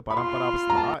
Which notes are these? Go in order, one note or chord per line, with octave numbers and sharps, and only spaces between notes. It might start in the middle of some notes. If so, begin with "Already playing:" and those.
B5
F4 C6
A#5
A5